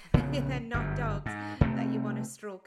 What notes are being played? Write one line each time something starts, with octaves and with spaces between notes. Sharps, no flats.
A#1 C#3 B3
G1 F#2
G#2
C3 A3 B3 C4